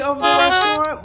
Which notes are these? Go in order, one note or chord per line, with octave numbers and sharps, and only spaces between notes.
F4 G#4
F4
F#4
G#4